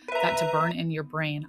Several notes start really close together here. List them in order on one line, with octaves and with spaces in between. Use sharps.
B4 E5 A#5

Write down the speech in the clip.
that to burn in your brain.